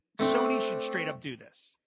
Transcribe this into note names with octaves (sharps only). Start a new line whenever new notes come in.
A3 C4 D4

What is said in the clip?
Sony should straight up do this.